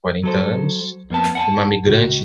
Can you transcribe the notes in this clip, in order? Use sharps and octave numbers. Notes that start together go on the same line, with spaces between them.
F#3 A4 C5
F2 A#3 B3 A5
F#5 G#5 A5
C#2 F#4